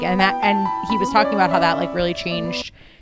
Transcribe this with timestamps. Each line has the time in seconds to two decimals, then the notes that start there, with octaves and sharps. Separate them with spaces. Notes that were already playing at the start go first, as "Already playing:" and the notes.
Already playing: B3
0.19 G5
0.43 A5
0.65 B5
0.89 C#4 B5
0.98 B3
1.08 C#4
1.16 C#5
1.24 D5
1.51 E5
1.60 D5
2.31 B3 D5
2.37 A3
2.45 B3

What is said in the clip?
And that and he was talking about how that like really changed